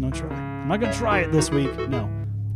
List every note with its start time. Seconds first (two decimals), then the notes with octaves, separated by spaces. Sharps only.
0.12 E3
0.21 D#3
0.31 C#3
0.84 C#3 C#5 E5
1.11 D#3 D#4 F#4
1.33 D#3
1.38 E3 D#4 F#4
1.52 E4 G#4
1.65 F#4 A4
1.78 F#4 A4
1.92 E4 G#4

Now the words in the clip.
no try. I'm not going to try it this week. No.